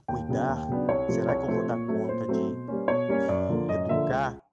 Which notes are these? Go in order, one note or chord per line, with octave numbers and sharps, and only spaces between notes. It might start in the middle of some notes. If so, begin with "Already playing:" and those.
D#2 G5
C#3 F#3 B3 D4
D#2
C#3 F#3 B3 D4
C2 C#5
C3 F3 A3 C4
C2 C#5
C3 F3 A3 C4
A#2
F#3 A3 C4
A#2 C5
F#3 A3 C4
B2
G3 A#3 C#4
B2 C#5
G3 A#3 C#4
F#2 D5
D3 F3 A#3
F#2 D#5
D3 F3 A#3 E5
C#2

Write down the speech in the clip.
cuidar? Será que eu vou dar conta de, de educar